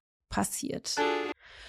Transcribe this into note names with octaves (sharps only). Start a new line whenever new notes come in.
D4 F4 F#4 G#4 A4 G#5 A5 F#6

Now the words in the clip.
passiert.